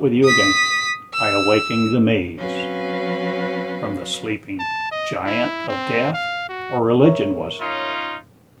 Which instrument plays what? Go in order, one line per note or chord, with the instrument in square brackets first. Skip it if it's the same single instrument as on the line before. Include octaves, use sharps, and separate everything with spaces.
[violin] D#6 B6
E6
[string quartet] F#3 C4 C#4 F#4 B4 F5
[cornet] A5
D#5
E4
C4
F5
F#4
[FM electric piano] A#4 C#5 E5
[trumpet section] C#4 D#4 F4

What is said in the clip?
with you again, I awaking the maze from the sleeping giant of death, or religion was it?